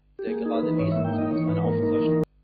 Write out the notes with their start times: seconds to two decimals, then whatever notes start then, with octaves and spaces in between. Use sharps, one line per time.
0.19 G4
0.27 A#3 G#4
0.45 D#4
0.54 B4
0.62 E3
0.79 G#2 C#5
0.92 A#3 E5
1.05 G5
1.14 D#4 D#5
1.31 E3 C#5
1.48 G#2 B4
1.65 A#3 A#4
1.82 D#4 A#4
2.00 E3